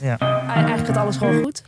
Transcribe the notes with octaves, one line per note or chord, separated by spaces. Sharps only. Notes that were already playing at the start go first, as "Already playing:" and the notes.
C3 D#5
D#3 A#3 F5
C3
D#3 A#3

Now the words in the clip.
Ja. Ei- Eigenlijk gaat alles gewoon goed.